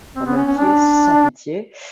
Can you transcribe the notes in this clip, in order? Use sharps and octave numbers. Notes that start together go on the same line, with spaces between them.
C4
B3
C#4
C#4
D4